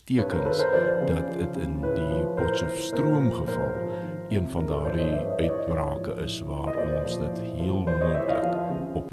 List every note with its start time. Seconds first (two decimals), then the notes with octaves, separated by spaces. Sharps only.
0.17 G2 B4 C#5
0.31 A#4 C5
0.45 D#3 A4 B4
0.59 A#4 C5
0.72 F3 C5 D5
1.01 C#3
1.27 F3
1.55 C#3
1.82 A2 B4 C#5
2.11 F3
2.37 A2 A#4 C5
2.66 E3
2.93 A#2 A#4 C5
3.20 F3
3.48 G#2 A#4 C5
3.75 F3
4.02 D#3
4.31 C3
4.57 G#2 A#4
4.71 A4
4.85 F3 C5 D5
4.99 C#5 D#5
5.12 G2 D5 E5
5.30 C#5 D#5
5.39 E3 D5
5.49 C#5 D#5
5.67 G#2
5.95 F3
6.22 A2
6.49 E3
6.67 D#5
6.77 A#2 C5 D5
7.05 F3
7.32 A2
7.60 F3
7.87 A2 C5 D5
8.01 C#5 D#5
8.14 E3 D5 E5
8.28 D#5 F5
8.42 F3
8.69 C#3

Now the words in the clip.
tekens dat dit in die Potchefstroom geval een van daardie uitbrake is waar ons dit heel moontlik op